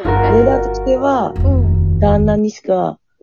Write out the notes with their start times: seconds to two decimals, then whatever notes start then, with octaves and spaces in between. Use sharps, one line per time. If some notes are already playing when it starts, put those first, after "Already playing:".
0.05 G1 F4 F#4 A#4
1.36 F1 D#2